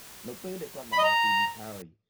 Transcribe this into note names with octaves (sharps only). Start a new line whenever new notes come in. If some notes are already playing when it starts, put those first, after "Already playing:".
B5
D#5
A#5